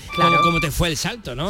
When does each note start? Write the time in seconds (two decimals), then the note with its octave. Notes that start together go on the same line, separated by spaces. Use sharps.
0.13 D6